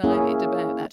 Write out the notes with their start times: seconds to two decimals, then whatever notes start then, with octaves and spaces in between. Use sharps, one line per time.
0.04 A#3 C#4 E4 G#4